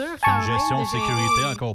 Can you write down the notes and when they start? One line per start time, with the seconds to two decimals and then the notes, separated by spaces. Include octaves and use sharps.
0.23 G#5 A5 C#6
0.87 D6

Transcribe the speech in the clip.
dur C'est quand une gestion même de sécurité gérer. encore